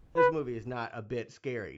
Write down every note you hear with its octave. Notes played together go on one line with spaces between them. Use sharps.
B4